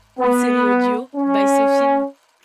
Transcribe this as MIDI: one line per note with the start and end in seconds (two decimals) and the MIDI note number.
0.19 0.97 59
1.16 2.04 61